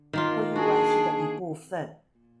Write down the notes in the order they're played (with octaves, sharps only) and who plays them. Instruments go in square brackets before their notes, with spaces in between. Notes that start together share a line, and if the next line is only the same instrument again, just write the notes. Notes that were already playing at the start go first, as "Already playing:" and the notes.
[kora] D#3 A#3 F4
[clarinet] D4 [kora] F#4 [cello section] G#4